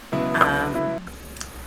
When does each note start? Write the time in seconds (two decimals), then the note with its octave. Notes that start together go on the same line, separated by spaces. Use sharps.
0.12 C#2 B2 F#3 B3 E4
0.75 E4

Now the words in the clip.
um,